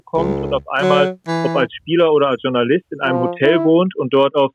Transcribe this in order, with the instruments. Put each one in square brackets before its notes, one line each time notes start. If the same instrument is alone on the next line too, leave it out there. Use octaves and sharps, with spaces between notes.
[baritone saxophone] C#2
F#3
E3
[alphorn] F3
E4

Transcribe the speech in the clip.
kommt und auf einmal, ob als Spieler oder als Journalist, in einem Hotel wohnt und dort auf